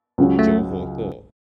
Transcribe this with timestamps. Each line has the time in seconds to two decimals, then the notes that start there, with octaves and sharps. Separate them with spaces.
0.18 C#2 C#3 F#3 C#4
0.39 A3